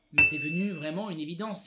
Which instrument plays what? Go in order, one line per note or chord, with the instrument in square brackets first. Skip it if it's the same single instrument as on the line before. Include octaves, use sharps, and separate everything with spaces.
[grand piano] E7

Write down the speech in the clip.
Mais c'est venu vraiment une évidence.